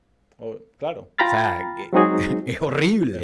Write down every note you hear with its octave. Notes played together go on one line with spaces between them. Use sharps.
F4 G5 A#5 B5 F6 A6
F#3 G#3 C4 D#4 F#4 G#4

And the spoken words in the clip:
O- claro. O sea, que- es horrible.